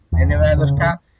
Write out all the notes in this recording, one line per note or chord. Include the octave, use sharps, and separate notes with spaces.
E2
E1 D2
C#3
A#2 D3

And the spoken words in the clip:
NBA 2K,